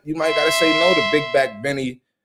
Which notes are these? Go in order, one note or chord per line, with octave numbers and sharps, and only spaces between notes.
E5 C6